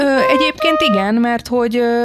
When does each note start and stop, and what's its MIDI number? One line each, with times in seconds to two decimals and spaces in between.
0.17 0.48 72
0.60 1.00 75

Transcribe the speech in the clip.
Ö, egyébként igen, mert hogy